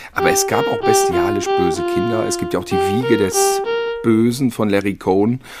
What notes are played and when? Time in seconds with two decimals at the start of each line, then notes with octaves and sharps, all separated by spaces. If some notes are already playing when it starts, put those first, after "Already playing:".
0.19 G4
0.51 A#4
0.82 G4
1.13 F4
1.46 G4
1.76 F4
2.72 G4
3.03 A#4
3.34 G4
3.66 A#4